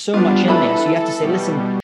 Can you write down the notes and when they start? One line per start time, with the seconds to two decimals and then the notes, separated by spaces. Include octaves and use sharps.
0.14 G3 B3 D4 F4
0.48 E3 E4 A4 B5
1.22 B2 G3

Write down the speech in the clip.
so much in there. So you have to say, listen,